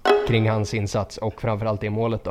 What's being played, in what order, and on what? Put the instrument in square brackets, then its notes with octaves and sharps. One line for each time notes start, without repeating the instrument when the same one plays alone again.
[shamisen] G#4 E5 F#5